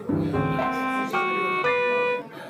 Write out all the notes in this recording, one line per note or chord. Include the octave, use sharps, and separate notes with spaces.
D2 G2 D3 E3
A1 D2 C4 G#4
E5 F#5 C6
F#4 G5 D6 F6
B4 D6 A6 C7